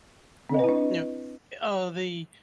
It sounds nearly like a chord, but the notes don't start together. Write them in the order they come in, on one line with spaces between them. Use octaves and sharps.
C4 D#5 B4 E4 D4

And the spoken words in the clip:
what? Yeah. Oh, the